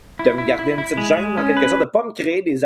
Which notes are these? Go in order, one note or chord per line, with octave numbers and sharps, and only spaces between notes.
E4
E4
E4
E4
G#3
G#3
C#4
B4